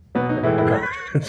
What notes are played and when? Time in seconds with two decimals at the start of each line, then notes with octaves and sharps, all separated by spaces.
0.15 B2 F#3 B3
0.29 D#4
0.43 A2 E3 G#3 E4
0.58 E4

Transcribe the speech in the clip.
yeah every night.